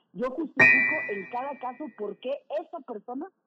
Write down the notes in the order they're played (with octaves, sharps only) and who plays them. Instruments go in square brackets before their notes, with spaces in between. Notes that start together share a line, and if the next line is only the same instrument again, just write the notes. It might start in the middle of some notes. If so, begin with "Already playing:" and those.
[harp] A#6 B6 D7 D#7